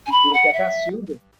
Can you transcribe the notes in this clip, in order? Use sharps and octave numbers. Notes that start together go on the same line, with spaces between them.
G#5
B5
F#5
E5